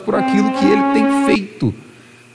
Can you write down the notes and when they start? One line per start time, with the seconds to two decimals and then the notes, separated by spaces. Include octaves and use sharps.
0.12 C4
0.59 C#4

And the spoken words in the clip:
por aquilo que Ele tem feito,